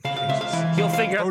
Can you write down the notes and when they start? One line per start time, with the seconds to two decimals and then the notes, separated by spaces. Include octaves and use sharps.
0.05 C#3 F5
0.16 F5
0.29 C#2 E5
0.41 F5
0.53 E3 E5
0.77 C#2 F5
0.93 F5